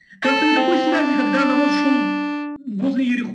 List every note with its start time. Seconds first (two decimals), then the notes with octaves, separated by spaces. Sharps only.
0.23 A4
0.57 C4
0.92 D4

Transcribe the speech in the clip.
Кажется, никакой связи, когда народ шел возле, Ерех...